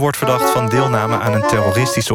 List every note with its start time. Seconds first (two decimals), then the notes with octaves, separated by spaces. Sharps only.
0.22 A3 A4
0.40 C#4 F#4
0.56 A3
0.74 C#4 F#4
0.91 G#3
1.08 D4 F4
1.24 G#3 B4
1.34 C#5
1.42 D4 D5
1.45 F4
1.51 C#5
1.59 G#3
1.76 C#4 F4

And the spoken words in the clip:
wordt verdacht van deelname aan een terroristische